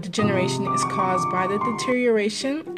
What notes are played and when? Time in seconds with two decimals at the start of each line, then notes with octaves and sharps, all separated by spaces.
0.19 C3 F3 G#3 D#6
0.67 D6
0.83 C#6
0.99 C#6
1.14 D6
1.37 C#6
1.61 C6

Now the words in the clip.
degeneration is caused by the deterioration